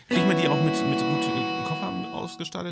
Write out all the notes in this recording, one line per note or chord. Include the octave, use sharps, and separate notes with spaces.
E3 G3 A#3 B3 C#4 E4 F#4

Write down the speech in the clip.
Kriegt man die auch mit, mit gut äh, Koffer ausgestattet?